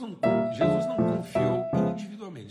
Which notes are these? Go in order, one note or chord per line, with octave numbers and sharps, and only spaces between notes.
A#2 G3 A#3 E5
D3 F3 G#3 E5
A#2 F3 A3
B2 G3 B3 E5
C#3 F3 G#3 B3